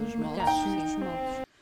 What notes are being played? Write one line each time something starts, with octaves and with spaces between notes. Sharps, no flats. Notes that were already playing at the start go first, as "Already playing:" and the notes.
Already playing: A#3
A#5
D#4 G5
C4